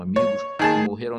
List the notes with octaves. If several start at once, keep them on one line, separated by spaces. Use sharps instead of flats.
C#5
D#3 G#4 A5